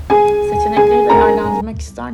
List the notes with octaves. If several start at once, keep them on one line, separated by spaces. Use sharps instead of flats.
G#4 G#5
G#4 G#5
A#4 A#5